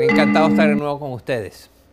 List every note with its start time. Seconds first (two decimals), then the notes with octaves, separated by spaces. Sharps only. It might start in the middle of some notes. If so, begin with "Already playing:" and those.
Already playing: A#4
0.09 G#3 D4